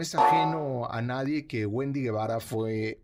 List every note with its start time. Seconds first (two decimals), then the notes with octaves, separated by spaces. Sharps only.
0.18 F#3 D4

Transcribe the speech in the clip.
es ajeno a nadie que Wendy Guevara fue